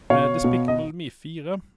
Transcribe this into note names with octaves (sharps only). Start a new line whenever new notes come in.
B2 C#5 F5
B2
D#5